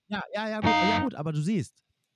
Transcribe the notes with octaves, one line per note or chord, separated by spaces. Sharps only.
F#2 D#4 F5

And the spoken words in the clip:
Ja, ja, ja, gut, ja, gut, aber du siehst,